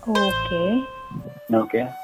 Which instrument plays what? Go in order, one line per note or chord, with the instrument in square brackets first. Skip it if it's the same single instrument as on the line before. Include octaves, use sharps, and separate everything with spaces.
[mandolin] C5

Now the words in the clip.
okay okay